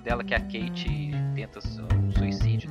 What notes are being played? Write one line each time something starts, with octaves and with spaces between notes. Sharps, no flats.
G3
G3
F3
D3
C#3
A2
G2
G2
A2